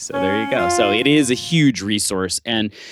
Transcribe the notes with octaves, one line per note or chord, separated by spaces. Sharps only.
C#4
F4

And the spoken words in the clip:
So there you go. So it is a huge resource, and